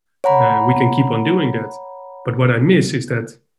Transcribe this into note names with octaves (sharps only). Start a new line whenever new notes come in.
C#5 F#5 A#5 B5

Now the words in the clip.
Mm. Uh, we can keep on doing that. But what I miss is that